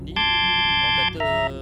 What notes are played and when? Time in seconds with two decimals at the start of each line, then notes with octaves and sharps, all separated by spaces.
0.16 A5 C6 D6 G6 G#6
1.20 E5 A#5